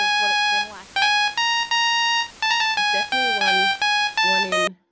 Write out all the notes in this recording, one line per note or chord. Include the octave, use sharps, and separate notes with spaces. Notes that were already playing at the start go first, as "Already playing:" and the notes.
Already playing: G#5
G5
G#5
A#5
A#5
A5
A#5
A5
G#5
G5
G#5
G5
G#5
A5
D#5